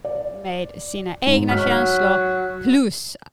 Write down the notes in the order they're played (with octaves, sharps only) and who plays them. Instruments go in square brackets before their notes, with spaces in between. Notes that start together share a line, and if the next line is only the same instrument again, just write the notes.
[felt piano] D5
G#2
[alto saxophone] F#3 [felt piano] F6 B6